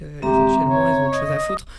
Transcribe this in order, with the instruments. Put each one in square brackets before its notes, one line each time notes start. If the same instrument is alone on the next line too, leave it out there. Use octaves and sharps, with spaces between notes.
[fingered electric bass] A#1 D#2 G#3 [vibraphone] C4 E5 A#5 [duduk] G4
[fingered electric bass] F#1 C#3 B3 [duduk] C#5
[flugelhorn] D#5 [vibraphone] D#6